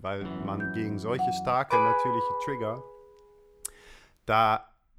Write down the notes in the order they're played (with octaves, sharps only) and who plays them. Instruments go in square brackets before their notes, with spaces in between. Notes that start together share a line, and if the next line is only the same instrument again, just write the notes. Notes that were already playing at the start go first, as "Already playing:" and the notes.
[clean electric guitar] F#2 E3
[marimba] G6
F#5
[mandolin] G#4 B4 D6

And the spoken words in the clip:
Weil man gegen solche starke natürliche Trigger, da